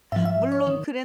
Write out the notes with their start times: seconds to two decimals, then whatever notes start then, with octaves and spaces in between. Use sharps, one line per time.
0.12 G#2 F3 E5
0.25 E5
0.52 C#5
0.67 D#3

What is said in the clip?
물론 그래